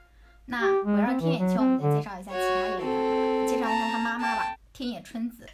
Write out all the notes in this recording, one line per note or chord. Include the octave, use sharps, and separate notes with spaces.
G4
G#3
C4
E3
F#3
C4
D3
F#4 C#5
C4 A4
A5 A#5
G5 A5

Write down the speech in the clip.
那围绕天野秋，我们再介绍一下其他演员好了，介绍一下她妈妈吧，天野春子。